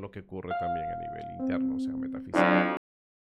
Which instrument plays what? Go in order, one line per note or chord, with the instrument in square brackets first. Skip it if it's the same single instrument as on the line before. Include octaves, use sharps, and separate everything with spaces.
[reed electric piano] F5
C4
[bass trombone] F2 [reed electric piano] F#3 D4 E4